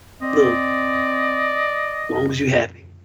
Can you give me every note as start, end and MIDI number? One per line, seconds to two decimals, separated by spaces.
0.22 1.70 60
0.22 2.13 74
0.22 2.38 75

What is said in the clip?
look. As long as you happy,